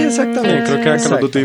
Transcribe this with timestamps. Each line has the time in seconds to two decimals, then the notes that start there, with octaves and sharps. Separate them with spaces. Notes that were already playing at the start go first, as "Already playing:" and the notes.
Already playing: A#3
0.44 A#3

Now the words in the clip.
exactamente. Sí, creo que a Call of Duty y.